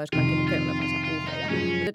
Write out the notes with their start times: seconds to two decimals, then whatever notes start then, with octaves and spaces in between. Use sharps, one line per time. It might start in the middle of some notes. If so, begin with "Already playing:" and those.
0.13 F2 C3 D#3 F4
0.47 F4
0.82 F4
1.04 F4
1.27 D#4
1.49 F#2 F3 G#3 C#4